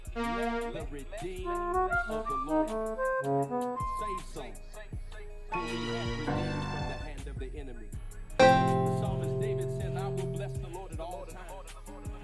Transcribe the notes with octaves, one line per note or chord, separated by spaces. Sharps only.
A#3
F4
F#4
F5
A3
D6
D#4
A3
C5
C#3
B3
C6
A#2 A#4 A5 B5 C#6 D#7
G1 D2 A5
A2 C3 F3 C4 G4 C5 G5